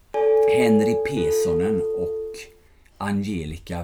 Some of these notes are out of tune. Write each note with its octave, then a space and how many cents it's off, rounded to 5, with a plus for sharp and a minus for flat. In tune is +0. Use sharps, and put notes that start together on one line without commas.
A4 -5 D5 -45 G#5 +0
F4 +0 A4 +0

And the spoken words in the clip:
Henry Pesonen och Angelica